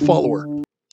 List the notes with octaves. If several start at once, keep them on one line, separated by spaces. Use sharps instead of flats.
D3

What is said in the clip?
follower.